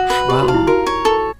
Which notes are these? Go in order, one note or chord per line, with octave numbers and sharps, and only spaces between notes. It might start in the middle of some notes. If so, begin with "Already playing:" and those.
Already playing: F#4
B4
G4 D5
F#4
D#4 F5
E4
F#4 A#4
C#5
A4